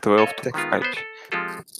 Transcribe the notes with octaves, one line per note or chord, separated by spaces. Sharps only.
A4 A#4 C#5 D#5
D#3 G#3 B3 F4
B3 B4 C5
A4
F3 G#3 C4 F4 G4 A4